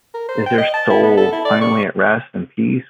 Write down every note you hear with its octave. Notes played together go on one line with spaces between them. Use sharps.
A#4
C5
G5
D#5
A5
E4
B3
A4
E4
D5
C#6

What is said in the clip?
is their soul finally at rest and peace?